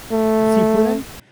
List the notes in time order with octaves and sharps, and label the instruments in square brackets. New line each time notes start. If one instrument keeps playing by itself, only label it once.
[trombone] A3